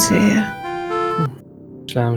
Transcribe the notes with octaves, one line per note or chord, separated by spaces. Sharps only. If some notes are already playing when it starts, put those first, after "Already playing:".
Already playing: E4
B4
G5
F4
A4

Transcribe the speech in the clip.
dzieje? Myślałem,